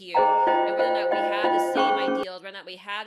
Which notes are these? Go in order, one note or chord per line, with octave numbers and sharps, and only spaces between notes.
G#4 C5 D#5 G5 A#5
F4 C5 D#5 G5
F4 C5 D#5 G5
F4 C5 D#5 G5
F4 C5 D#5 G5
C#4 G#4 C5 G5 C#6
C#4 G#4